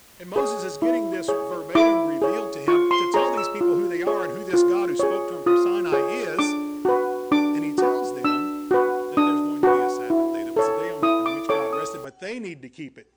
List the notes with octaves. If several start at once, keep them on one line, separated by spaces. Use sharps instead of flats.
G#4 C#5
E4
G#4 C#5
E4 D6
G#4 C#5
F4 C#6
C6
G#4 C#5 A#5
E6
F4
G#4 C#5
F4
G#4 C#5
F4 D#6
G#4 C#5
D4 D6
F#4 B4
D4 D6
F#4 B4
D4 E6
F#4 B4
D4 D#6
F#4 B4
E4
A4 C#5
E4 D#6
D6
A4 C#5 D6
D#6